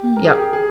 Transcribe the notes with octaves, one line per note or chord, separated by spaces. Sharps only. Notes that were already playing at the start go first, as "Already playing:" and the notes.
Already playing: G4
A#4
G#4
G4
G#4
G#4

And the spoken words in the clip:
Mm. Ja